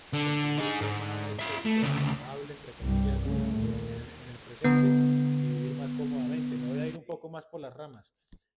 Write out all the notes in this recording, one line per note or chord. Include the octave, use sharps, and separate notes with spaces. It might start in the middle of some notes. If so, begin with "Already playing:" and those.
D3
D#4 G#4
G#2
F4 E5
A3
D2 C#3
C2 G2 G3
C#3 A3
D#2 A#2
D3 B3